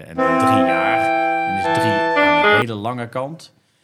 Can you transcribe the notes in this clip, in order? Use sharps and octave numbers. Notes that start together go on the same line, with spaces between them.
E3 C4
G5
E3 A5
D4
G#3